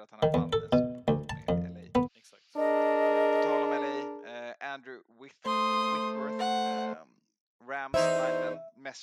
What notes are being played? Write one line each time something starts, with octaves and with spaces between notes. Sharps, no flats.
D#3
E2
A4
B2
D2
A5
F2
B3
D4 G#4 A#4 D#5
A3 C5 C6 D#6
F#5
E2 D#4 E4 C5 E5